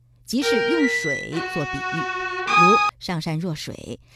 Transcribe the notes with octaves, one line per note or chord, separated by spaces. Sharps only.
A#4 G5
B6
F#4
G#5 D#6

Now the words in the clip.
即是用水做比喻，如“上善若水